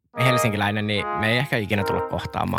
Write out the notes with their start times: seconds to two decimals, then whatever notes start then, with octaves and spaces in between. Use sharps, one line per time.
0.15 A#3 G#4 D#5
0.95 G#3 F4 G#4
1.76 C4 D#4 A#4